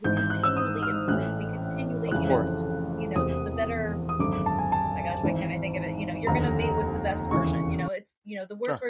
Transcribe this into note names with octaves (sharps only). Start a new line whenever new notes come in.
G#1 G#2 E3 G6
G6
F#6
E6
D#6
F6
A1 A2 E3 F#6
F1 F2 C#3 E3 F#6
E1 E2 C3 D#6
D#6
G#1 F#2 D3 D6
D6
A5
G#5
A5
G#1 G#2 E3
F1 D#2 D3 A#5
E1 D#2 C#3 E3 C#6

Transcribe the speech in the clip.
We continually improve. We continually, of you course. know, you know, the better. Oh my gosh, why can't I think of it? You know, you're going to mate with the best version. You know, it's you know the worst sure.